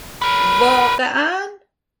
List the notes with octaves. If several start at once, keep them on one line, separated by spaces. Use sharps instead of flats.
A#4 B4